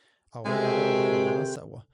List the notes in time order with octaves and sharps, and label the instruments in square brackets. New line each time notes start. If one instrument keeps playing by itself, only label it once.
[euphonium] C3 [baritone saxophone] G#3 [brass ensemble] F#4 A#4 G5 [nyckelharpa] A4 E5